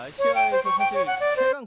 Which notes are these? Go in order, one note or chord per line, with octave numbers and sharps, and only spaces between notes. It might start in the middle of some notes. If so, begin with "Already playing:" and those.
C#5
G5
C5
C#6
G5
C#5
F#5
D5
C5